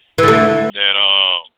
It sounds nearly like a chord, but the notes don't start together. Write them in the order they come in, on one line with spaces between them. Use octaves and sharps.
E3 D3 A3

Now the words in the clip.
that um